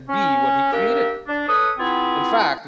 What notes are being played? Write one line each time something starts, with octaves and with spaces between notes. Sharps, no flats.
C#4
A#3 D4 G4 A#4 E5
D4
A4 B4 C#5 D#6
B3 C4 E4 F4 G#4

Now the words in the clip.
be when He created it. In fact,